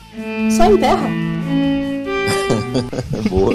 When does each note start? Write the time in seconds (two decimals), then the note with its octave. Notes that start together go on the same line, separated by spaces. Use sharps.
0.15 A3
0.96 E3
1.42 C#4
2.07 G4
2.47 B2